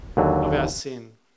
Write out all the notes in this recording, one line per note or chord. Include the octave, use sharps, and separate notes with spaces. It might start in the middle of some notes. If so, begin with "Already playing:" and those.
D#2 D3 F#3